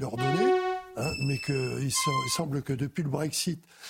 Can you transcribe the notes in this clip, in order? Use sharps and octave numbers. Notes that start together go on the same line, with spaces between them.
F#4
E7
C6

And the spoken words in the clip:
leur donner. Hein, mais qu'il semble que depuis le Brexit